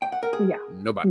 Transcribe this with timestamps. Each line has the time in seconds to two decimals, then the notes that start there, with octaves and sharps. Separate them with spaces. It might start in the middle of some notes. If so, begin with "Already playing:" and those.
0.02 G5
0.12 F#5
0.23 A#4
0.33 G#4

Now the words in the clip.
Yeah, nobody.